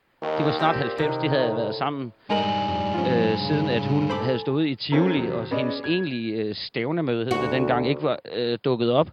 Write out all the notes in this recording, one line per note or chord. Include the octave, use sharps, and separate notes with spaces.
D#2 D#3
A#2 C4 G4
C3 D#3
A2
G2 G3 G#3 D#4 A#4 G#5 F#7
F2 G3
F3 C#4 F4
C#3
A4 C5 B5 D6
C4 C#4 E4 F4 A4 A#4
E2 C3 F#3 C4
B3 C#4 G#4 B4 D5 D#5
G#6
D2 F#4